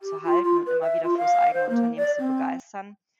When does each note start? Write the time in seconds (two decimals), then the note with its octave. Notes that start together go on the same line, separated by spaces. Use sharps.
0.01 G4
0.24 F4
0.44 F4
0.66 B4
0.81 E5
1.04 F4
1.17 F5
1.54 C5
1.70 A#3
1.97 D5
2.19 C4